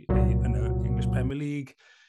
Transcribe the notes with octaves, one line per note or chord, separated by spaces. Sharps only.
C2 A#2 F#3